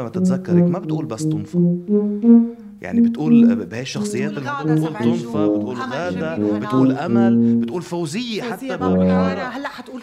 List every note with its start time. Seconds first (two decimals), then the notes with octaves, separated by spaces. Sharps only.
0.15 F#3
0.50 F3
0.84 D#3
1.19 D#3
1.54 F3
1.89 G#3
2.23 A#3
2.92 A#3
3.26 A#3
3.96 G#3
4.64 D#3
4.99 A#2
5.34 G#2
6.04 F#2
6.37 G#2
6.72 C3
7.07 A#2
8.80 F#2